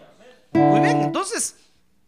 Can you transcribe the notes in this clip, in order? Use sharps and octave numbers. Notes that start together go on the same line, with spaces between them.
D3 E4